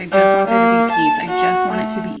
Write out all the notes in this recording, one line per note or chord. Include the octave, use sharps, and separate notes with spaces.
G3
A#3
A5
F#4
A3